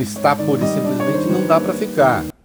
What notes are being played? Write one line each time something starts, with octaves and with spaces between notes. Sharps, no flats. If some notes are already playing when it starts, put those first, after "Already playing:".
Already playing: G#2
G#2 C#5
D#3 D5
G3 D#5
D4 D5
C#5
D#3
C5
G3 B4
A#3 B4
D#4
D#3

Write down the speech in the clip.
está pura e simplesmente, não dá para ficar.